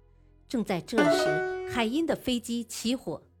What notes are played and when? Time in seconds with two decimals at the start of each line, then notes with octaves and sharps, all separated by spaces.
0.98 D4
1.05 E5
1.12 F#4
1.19 D#5
1.26 F#4